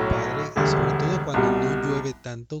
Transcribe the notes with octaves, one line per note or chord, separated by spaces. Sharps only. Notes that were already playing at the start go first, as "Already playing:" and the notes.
Already playing: B1 A2 F#3
E1 D2 D3 G3
C2 B2 G3